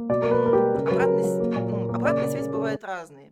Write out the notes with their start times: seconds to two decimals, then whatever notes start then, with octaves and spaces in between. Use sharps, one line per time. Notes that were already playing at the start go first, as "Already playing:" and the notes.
Already playing: A#3
0.09 B2 D5
0.22 A#3 A#4
0.31 B4
0.42 A#3 A#4
0.53 G4
0.58 G3
0.75 C#3 A#4
0.87 F#3 B4
1.00 A#4
1.07 C#3
1.24 F#3
1.40 A#3
1.56 A#2
1.72 A#2
1.89 A#3
2.05 C#3 D5
2.21 C#3
2.38 C#3
2.54 C#3